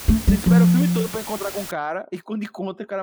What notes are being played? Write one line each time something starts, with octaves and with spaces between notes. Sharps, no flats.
A3
G3
F3